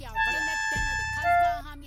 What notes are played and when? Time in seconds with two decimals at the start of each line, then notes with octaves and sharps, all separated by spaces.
0.17 A5 G#6
1.23 F5